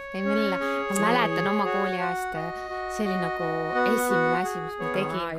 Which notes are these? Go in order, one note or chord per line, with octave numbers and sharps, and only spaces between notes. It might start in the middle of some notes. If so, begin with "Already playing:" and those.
Already playing: C#5
C#4
G#4
G#4
G#4
F#4 C#5
F#4 F#5
F#4 D#5
F#4
F#4 D#5
F#4
B3 F#5
F#4 F#5
G#4
B3 C#5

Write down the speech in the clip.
ei mille, ma mäletan ei. oma kooliajast, see oli nagu esimene asi, mis ma tegin.